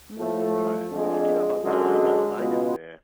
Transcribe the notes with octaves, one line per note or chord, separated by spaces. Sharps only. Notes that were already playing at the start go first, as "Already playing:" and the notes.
A2 F3 A3
F2 D3 G#3
F#2 D3 G#3
C#2 B2 G#3 B3 F4